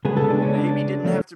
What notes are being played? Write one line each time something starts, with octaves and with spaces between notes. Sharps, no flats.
C#3 G#3 B3 G#4
A4
D4
C#4
D4
F3 A3 C#4